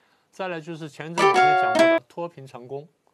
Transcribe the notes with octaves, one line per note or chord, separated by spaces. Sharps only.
G4 A4 D5 B5
F#4 C#5 F5
D#4 E4